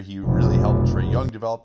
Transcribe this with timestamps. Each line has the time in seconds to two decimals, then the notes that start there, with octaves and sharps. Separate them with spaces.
0.23 F1 B1